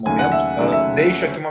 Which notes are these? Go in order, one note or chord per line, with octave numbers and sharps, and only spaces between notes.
D#2 C#3 F#3 A3 G#5
F#5
E5
D#2 C#3 F#3 A3
E5